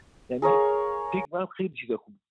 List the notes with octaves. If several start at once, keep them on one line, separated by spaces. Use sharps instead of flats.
G#4 A#4 C#5 F5